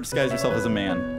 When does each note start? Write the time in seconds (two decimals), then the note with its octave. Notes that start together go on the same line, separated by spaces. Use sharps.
0.12 C#3 B4
0.21 C#5
0.31 C#3 E5
0.41 C#5
0.50 E2 B4
0.70 E2
0.89 B2 C#5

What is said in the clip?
disguised herself as a man.